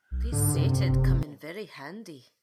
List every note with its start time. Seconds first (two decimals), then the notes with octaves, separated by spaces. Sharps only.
0.11 B1
0.32 G#2 D3
0.54 F#2 C3
0.75 G2
0.89 F#1